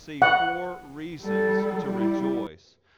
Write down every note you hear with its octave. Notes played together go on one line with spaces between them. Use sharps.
F#5
G3 A4
G3 E4